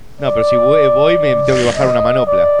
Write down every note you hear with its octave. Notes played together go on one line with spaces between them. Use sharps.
D5
D#5
D5